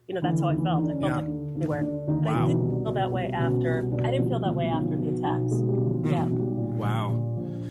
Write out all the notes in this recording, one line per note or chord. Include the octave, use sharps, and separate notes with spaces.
D3 E3 E4
E3 E4
D#2
E3 E4
D3 D#4
D4
C#4
D#2 D4
D3
D#2
D3 D4
D#2 D#3 D#4
D#4
B2 E3 E4
D#3 D#4
C2
D4
B2
C2
B2 C#4
C2
B2 D4
C2 F3 F4
B2 F3 F4
F3 F4
B1
F3 F4
B2
B1
B2 G#3 G#4
G3 G4
B1
F3 F4
B2 E3 E4
F#3 F#4
B1
G3 G4
A#2
A#1
A#2
A#1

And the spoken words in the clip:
You know, that's how I felt. I felt yeah. Go anywhere. But wow. I didn't feel that way after. I didn't feel that way after the attacks. Hmm. Yeah. Wow.